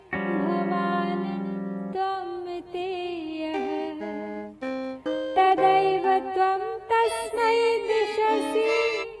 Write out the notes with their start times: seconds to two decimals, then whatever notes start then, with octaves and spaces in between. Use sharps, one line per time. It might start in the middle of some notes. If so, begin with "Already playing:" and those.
0.13 F3 G3 C#4 F#4
3.54 G4
4.01 G#3
4.62 C4
5.06 D#4 C5
5.58 D#3 C5
6.04 C4 A5
7.02 E5 F5
7.37 C#4 C#7 D7
7.85 G#4 B6 D7
8.27 C#4 D#4 D#5
8.63 E4 D5 D6 E6 C7